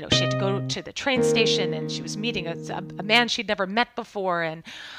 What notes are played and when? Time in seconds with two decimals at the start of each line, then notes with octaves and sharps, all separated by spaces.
0.12 C3 D#5
1.16 D#3 A#3 C4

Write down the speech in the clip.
know she had to go to the train station, and she was meeting a, a man she'd never met before, and